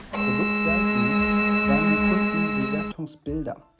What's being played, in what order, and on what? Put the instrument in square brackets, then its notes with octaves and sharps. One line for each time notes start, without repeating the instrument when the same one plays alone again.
[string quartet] G#3 E6